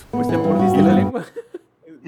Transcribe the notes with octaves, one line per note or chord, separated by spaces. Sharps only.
B3
E3
G2
F#4
G2
B3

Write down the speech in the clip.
¿Te mordiste la, lengua?